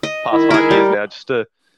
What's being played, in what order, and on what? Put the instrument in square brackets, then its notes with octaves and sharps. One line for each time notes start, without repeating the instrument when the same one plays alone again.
[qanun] D#5
[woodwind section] D#3 E4
[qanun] G#4 A#4
G3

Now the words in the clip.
past five years now just to